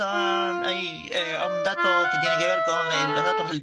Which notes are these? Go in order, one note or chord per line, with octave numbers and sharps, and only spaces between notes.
F4
D#4
D5
F4
F#5
E5
B4
C#4
A4